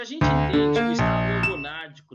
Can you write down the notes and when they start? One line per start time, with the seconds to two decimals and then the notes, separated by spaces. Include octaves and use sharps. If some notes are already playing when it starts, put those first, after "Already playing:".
0.21 D2
0.53 D3
0.76 A#3
0.99 A#1
1.43 E7